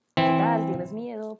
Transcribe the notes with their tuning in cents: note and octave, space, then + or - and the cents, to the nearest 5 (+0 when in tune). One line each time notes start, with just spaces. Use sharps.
E3 -10 C4 +0